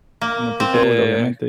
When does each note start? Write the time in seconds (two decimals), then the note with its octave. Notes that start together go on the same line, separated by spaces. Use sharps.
0.21 A#3
0.60 C4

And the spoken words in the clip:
multitool, eh, obviamente.